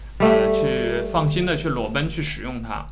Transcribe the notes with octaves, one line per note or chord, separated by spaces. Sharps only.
G3 A3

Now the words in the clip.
呃去放心的去裸奔去使用它。